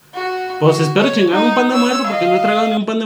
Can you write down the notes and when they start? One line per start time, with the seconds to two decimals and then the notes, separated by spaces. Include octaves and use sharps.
0.15 F#4
0.66 F#4
0.99 C#5
1.31 D#4
1.71 C#5 E6
2.07 D#5 F5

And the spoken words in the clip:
Pues espero chingar un pan de muerto porque no he tragado ni un pan de